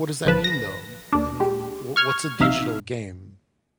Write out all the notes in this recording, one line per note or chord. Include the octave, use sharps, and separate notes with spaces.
A1 D3 F3 B4 A5
A#6
D#2 D4
G#3 G4
C#6 F6 G#6
A#1 C3 D#4 E5 F5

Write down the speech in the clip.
what does that mean, though? I mean, what's a digital game?